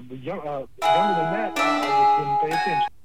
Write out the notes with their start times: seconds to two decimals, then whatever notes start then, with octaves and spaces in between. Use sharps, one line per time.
0.82 E4 G#4 F#5
1.56 D4 E5
1.83 G#4
2.51 F#4 G#5